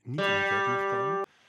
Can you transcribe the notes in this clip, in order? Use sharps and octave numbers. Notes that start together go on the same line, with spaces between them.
G3